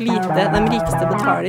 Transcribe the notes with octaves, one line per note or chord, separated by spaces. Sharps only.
F#3
D#3
E3
D#3
E3
D#3
E3
E3
G#3
C#4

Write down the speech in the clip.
lite de rikeste betaler